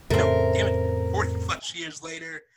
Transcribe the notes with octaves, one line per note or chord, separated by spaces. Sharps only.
F2 A2 C#3 A3 C4 A#4